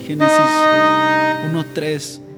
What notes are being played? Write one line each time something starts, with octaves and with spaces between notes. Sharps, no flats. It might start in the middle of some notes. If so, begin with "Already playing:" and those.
D#4 D#5